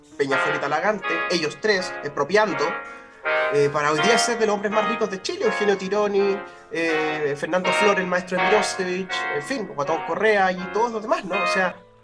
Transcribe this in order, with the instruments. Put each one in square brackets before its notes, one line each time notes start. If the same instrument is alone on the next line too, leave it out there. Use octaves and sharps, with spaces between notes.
[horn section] C3 F3 G#3
A#2 G#3 C#4 G#4 C#5
C#3 F3 G#3 C#4
G#2 D#3 A#3 C#4
C3 D#3 G#3
D#3 A#3 C#4 F4
D#3 A#3 D#4 G#4 D#5
G#3 C4 F4 A#4 C#5
C#3 F3 C4
D#3 F#3 C4 F#4
A#2 F#3 C4 D#4 A#4
D#3 F#3 A#3
F3 A#3 C#4 F#4 C5
C3 F#3 A#3
F#3 C#4 F4 C5
A#3 F4 C5 D#5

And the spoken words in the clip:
Peñaflor y Talagante, ellos tres expropiando, eh, para hoy día ser de los hombres más ricos de Chile, Eugenio Tironi, eh, Fernando Flores, el maestro de Mirosevic, en fin, Guatón Correa y todos los demás, ¿no? O sea,